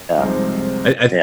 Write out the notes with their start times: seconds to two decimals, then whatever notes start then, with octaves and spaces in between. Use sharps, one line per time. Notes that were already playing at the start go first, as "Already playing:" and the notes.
0.18 C2 C3 F3 G#3 D#4
0.52 C4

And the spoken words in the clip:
Yeah. I, I yeah.